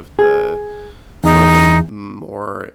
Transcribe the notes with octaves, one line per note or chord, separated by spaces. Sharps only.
G#4
E2 D#4